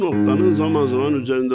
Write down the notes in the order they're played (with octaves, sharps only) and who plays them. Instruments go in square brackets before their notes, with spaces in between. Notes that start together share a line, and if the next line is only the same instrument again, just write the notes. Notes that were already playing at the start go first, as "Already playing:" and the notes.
[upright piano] G#2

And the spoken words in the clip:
noktanın zaman zaman üzerinde